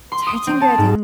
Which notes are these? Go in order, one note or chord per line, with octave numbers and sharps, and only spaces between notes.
C6
D#6
C4
A5
G#2